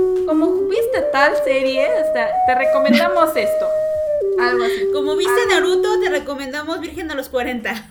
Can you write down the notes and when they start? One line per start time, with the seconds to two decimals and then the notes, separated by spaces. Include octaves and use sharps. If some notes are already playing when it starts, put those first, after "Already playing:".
Already playing: F#4
0.30 D#4
0.44 F#4
0.59 G4
0.73 A#4
0.88 C5
1.02 D5
1.17 D5
1.31 D5
1.46 C5
1.60 C5
1.75 D#5
2.33 F#5
2.62 D#5
2.91 D5
3.20 D#5
3.35 D#5
4.07 D5
4.21 G4
4.36 F#4
4.51 F#4
4.65 G4
4.79 G4
5.52 F#4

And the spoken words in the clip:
Como viste tal serie, o sea, te recomendamos esto. Algo así. Como viste Naruto, te recomendamos Virgen a los 40.